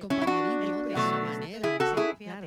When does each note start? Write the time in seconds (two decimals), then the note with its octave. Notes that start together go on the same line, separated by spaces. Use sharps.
0.10 C#4 E4
0.22 E4
0.27 D4 F#4
0.95 B2 F#3 A3
1.63 E4 G#4
1.80 F#4 A4
1.97 E4 G#4